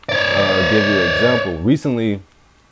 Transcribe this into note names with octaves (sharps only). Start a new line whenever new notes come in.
C#5 D5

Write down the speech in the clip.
uh, give you an example. Recently,